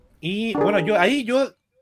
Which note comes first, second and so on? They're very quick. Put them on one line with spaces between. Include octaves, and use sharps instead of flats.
D4 A#4 G#4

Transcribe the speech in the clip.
y bueno, yo ahí yo